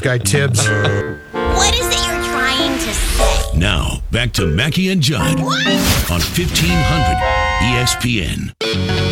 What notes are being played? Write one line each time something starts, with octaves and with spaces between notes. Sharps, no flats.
G2
D2 D3 G6
D3 F3 A#3
A#2 F4
E4
A4 C#5 D5 E5 G5 C#6
G4 A4 B4
D#3 E3 C4 D4 C5
F#3 A#3 B3 C#4 G4 D5
C5 F#5
C5 E5 G#5 A#5 C6
F4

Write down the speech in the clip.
guy Thibs. Uh. What is it you're trying to say? Now, back to Mackey and Judd on E 1500 ESPN.